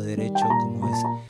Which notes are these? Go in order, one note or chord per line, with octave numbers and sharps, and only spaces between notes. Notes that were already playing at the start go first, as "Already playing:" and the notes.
Already playing: D#3
G3
G5
A5
A#2 A#5
A#2 A#5
A5
A#5